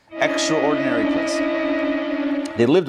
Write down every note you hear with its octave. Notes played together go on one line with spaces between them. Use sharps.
C#4 D4 E4 D#5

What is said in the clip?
extraordinary place. They lived